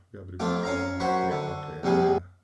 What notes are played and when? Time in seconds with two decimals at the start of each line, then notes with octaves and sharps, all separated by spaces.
0.40 F2 A3 F4 D6
0.63 C#4 F5 A#5
1.00 F#2 C5 F#5 B5 C#6
1.31 D3
1.83 A#1 C3 G3 G#4